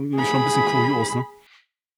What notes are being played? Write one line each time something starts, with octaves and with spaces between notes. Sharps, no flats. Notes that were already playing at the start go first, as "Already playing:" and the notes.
G#4 B5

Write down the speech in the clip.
mir schon ein bisschen kurios, ne?